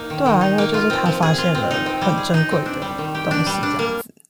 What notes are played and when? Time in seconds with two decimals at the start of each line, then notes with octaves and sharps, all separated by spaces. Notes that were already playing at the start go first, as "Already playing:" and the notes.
Already playing: A#3 D#4
0.10 D#3
0.26 D#3
0.41 D#4
0.58 A#3
0.74 F4
0.90 C4
1.06 F3
1.22 G#4
1.38 F4
1.55 C4
1.71 D#4
1.86 C4
2.01 G3
2.18 G#4
2.34 D#4
2.51 C4
2.66 D4
2.82 G3
2.98 D#3
3.15 G4
3.31 D4
3.46 G3
3.63 D4
3.79 A#3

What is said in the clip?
对啊，因为就是他发现了很珍贵的东西，这样子。